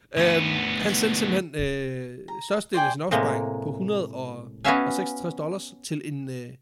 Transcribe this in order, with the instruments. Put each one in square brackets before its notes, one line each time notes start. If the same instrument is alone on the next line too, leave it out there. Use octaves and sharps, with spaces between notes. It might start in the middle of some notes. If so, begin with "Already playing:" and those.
[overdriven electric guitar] D2 B3
[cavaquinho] A#5
C5 D5 G5 G#5
[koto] A2 C3 G#3 A#3
B3 C#4 F#4 E5 F5 G#5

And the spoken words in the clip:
Øhm, han sendte simpelthen øh, størstedelen af sin opsparing på 166 dollars til en øh,